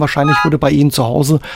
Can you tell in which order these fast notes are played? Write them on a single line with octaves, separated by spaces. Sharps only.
D#6 G#5 F6 B5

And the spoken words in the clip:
Wahrscheinlich wurde bei Ihnen zu Hause